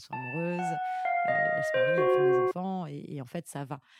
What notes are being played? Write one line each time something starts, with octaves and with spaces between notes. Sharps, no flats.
A5
F#5
F5
D#5
C5
F#4